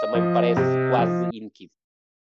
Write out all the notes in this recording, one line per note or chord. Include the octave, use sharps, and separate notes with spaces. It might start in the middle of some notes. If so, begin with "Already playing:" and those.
Already playing: D#5
F3
C3
F3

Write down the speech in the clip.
também me parece quase inequívoco.